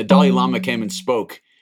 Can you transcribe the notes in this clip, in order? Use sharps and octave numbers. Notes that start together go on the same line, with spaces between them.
F#3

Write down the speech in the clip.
the Dalai Lama came and spoke.